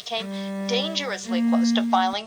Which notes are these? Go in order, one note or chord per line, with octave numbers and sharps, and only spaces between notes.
G3
A#3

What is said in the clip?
came dangerously close to filing